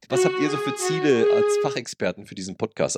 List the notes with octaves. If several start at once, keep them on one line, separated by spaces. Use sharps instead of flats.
F#4
G#4
F#4
G#4